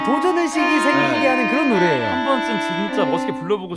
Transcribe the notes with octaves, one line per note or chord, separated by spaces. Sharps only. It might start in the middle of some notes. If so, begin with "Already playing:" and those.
Already playing: C#4 D#4
D#4 F4
D#4 F4
D4 E4
D4 E4
C4 D4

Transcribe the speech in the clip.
도전 의식이 생기게 네. 하는 그런 노래예요. 한 번쯤 진짜 멋있게 불러보고